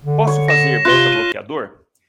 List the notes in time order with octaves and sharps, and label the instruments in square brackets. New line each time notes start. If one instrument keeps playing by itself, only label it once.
[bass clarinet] D3
[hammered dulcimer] C#5
[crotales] A#6 E7
[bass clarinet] C3 [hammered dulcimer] F4 [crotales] F#6 G7
[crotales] D#7